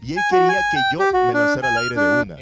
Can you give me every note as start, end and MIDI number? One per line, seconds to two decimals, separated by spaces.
0.17 0.29 80
0.32 0.49 66
0.49 0.74 80
0.76 0.91 79
0.99 1.09 67
1.14 1.30 66
1.34 1.54 62
1.63 1.76 80
1.77 1.89 89
1.96 2.21 62